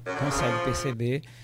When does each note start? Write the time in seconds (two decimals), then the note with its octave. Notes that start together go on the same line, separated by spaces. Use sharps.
0.06 F#2
0.14 D3
0.22 C3
0.30 C#3
0.38 F3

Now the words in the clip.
consegue perceber